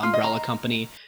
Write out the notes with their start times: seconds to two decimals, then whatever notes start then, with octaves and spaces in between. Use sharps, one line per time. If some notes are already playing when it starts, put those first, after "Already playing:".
0.03 F4
0.14 D#5
0.24 A#5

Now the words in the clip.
umbrella company.